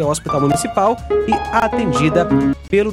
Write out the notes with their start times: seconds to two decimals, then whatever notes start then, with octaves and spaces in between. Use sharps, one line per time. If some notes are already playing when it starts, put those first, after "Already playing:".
0.29 D6
0.50 F5
1.10 G#4
1.32 G#5
1.73 B3
1.95 D#6
2.12 G#3
2.30 C#3